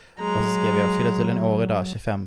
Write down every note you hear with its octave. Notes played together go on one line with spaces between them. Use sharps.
F#3 G#3 A#5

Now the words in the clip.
Och så skrev jag, fyller tydligen år idag, 25